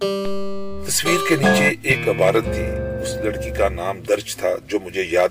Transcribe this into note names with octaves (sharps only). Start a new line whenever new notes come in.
G3
G4 C#5 D5
F2 A2 C3 G3 F#5 G#6
A#2 D#3
C#2 F#2 A2 G#3 C5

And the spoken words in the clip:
تصویر کے نیچے ایک عبارت تھی، اس لڑکی کا نام درج تھا جو مجھے یاد